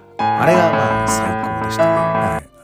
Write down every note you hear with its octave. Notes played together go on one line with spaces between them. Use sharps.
A2 G#5
E3
E5
A2
A2
A2
A2
A2
A2
A2
E3 E5
E3
A2